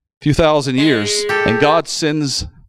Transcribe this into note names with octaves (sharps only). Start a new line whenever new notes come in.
G#3
G4 A4